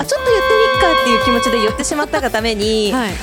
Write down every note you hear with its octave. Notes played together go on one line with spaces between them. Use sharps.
C5 C#6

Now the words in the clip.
あちょっと寄ってみっかっていう気持ちで寄ってしまったがために、 はい。